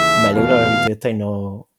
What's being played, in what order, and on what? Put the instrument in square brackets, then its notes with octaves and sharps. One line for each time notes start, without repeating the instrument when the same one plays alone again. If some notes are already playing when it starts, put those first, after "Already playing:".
Already playing: [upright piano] D#2 C#3 E3 [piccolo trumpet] E5
[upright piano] F1 E2 B2 [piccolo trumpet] F5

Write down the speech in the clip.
Me alegro de haber visto esta y no.